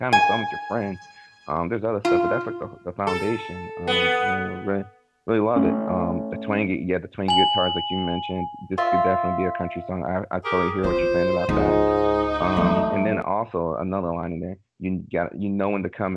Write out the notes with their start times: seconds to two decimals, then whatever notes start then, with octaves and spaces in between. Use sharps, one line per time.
0.13 G#5
2.05 F4
3.07 A4
3.87 B3
5.56 A3 C#4
7.28 G#5 F#7
8.78 F4 E5
10.44 G4 G#4 A#4
10.84 F4 C5
11.49 C#2 G#2 D#4
12.56 F#3 G#3 A3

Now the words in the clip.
having fun with your friend. Um, there's other stuff, but that's like the the foundation. Um, and I really really love it. Um, the twangy, yeah, the twangy guitars like you mentioned. This could definitely be a country song. I I totally hear what you're saying about that. Um, and then also another line in there you got you know when to come